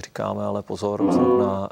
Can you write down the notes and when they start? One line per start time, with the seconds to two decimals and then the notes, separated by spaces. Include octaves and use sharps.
1.00 G2
1.07 F2
1.14 B2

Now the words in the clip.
říkáme, ale pozor, zrovna